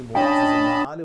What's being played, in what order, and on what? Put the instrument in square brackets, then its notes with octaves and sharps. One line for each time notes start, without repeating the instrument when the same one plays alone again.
[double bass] C#4 [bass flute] D4 [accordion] D#5 A5 B5 [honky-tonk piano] G5